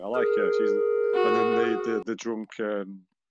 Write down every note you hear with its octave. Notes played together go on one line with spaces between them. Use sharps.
G#4 A#4
F#4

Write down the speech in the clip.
I like her. She's and then the the, the drunk um,